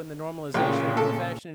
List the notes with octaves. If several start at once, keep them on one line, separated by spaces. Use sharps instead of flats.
A1 A#2 C#3 G5
A4